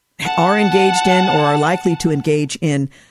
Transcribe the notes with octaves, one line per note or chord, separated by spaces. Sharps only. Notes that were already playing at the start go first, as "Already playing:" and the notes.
F#5 A5